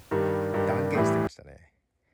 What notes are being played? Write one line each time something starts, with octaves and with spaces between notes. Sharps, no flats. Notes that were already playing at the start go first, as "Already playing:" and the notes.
G2 D#3 G3
G2 D#3 G3
A2 E3 G3